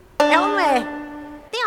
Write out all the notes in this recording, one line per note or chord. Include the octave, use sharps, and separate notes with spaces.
D4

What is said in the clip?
É ou não é? Tem